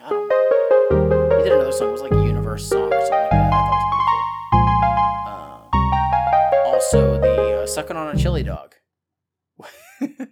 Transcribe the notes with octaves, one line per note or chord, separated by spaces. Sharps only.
G#4
C5 D#5
A#4 C#5
G#4 C5
D#2 D#3 G3 G4 A#4
G#4 C5
A#4 C#5
G#4 C5
G#4
G1 G2 D#3 G3 G#4
G4 A#4
C#5 F5
D#5 G5
A#1 G#2 D#3 G3 F5 G#5
G#5 C6
G#5 C6
C#6
C6
A#5 C#6
C2 A#2 F3 G#3 G#5 C6
G#5 C6
F5 G#5
G#5 C6
C#2 C3 G3 A#5 C#6
G5 A#5
F5 G#5
F5
D#5 G5
C#5 F5
C5 D#5
C#2 C#3 G#3 A#4 C#5
C5 D#5
G#4 C5
C2 C3 D#3 G3